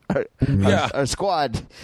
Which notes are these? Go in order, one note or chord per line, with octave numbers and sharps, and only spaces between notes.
C3
C#3
G2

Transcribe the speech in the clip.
our, our, Yeah. our squad,